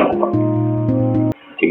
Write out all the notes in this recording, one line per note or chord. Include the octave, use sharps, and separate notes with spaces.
G#3 F4
A#2 D#4
A#2
A#2
C4
A#2
D#4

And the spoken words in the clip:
repot. di